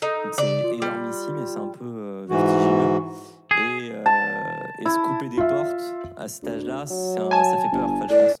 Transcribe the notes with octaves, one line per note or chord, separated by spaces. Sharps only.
D#4 A4
C#3 D5
F4
G3
G#2 E3 F#4
G#4
A5
E4
F4 E5
D2
F#3
G#5 A5
G1
A2 D5